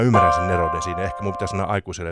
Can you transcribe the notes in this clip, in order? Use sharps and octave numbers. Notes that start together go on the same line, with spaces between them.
C5 D5 F5 G5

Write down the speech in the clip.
ymmärrän sen nerouden siinä, ehkä mun pitäisi sanoa aikuiselle